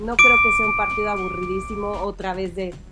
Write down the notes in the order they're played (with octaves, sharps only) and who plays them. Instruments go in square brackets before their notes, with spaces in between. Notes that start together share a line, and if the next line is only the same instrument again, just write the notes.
[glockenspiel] D6 D7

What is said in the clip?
No creo que sea un partido aburridísimo otra vez de,